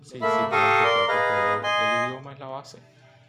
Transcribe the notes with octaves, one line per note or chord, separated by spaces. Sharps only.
A3 A#3 E5 B5
G4 A4 F5 A#5 C#6 D#6
A#4 D5 C6
G#4 B4 D#5 F5 A#5
D#5 G#5 C6